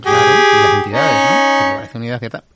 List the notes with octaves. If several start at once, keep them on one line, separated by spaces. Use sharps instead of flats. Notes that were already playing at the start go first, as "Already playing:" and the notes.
G4 G#4
C#4 D#4